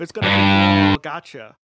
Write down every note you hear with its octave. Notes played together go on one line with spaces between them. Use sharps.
G2